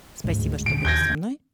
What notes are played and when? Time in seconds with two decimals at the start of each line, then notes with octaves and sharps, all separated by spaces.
0.24 D2 G#2 G#3
0.66 D#1 D3 D7
0.85 D#2 G6 G#6 A#6